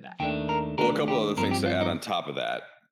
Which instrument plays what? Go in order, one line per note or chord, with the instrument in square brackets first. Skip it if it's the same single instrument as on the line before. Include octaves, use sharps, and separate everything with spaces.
[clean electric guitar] D#2 D#3 A3 D4 G5
A#4
D#2 D#3 A3 D4 A#4
G4
G2 F3 C4 A#4
G4
F4
D#4